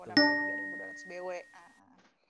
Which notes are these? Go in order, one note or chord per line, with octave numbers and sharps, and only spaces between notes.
D4 A#6